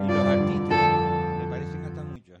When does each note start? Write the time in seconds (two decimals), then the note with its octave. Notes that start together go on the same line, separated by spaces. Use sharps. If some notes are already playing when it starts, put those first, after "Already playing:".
Already playing: G2 G3
0.09 F2 F3 D5
0.40 D3
0.56 D3
0.71 F2 F3 A4